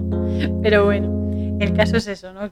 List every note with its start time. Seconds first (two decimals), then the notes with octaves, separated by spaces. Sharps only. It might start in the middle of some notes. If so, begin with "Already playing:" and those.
Already playing: F2 F3 G#3
0.12 F2 F3 G#3
0.87 F2 F3 G#3
1.62 F2 F3 G#3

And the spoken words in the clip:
pero bueno, el caso es eso, ¿no?